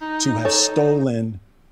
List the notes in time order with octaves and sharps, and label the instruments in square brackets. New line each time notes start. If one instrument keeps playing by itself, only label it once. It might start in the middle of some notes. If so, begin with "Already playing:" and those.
Already playing: [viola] D#4
[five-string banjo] A4 C#5